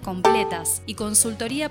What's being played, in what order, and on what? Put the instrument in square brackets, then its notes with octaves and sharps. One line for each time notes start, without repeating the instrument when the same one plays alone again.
[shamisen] G4 A4